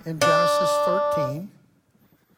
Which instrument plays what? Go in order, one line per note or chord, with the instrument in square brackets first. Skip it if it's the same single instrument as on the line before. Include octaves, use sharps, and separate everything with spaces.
[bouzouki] D4